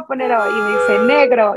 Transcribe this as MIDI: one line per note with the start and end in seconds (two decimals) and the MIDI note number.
0.19 0.33 69
0.19 0.33 80
0.36 1.21 68
0.36 1.21 86
0.36 1.21 89
0.72 1.38 71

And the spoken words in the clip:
a poner hoy? Y me dice, negro.